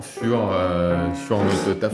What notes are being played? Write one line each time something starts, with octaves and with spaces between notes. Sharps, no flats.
B3 G4
C#3
D#3 F#3 G#3 A3 C4 D4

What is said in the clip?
sur, euh, sur notre taf